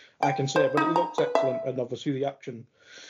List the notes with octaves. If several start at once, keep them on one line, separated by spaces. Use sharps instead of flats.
G5
C5
D#4
A#5
B4
E5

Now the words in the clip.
I can say. But it looks excellent, and obviously the action